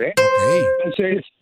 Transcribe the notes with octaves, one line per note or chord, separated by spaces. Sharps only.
C5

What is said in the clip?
¿eh? Entonces,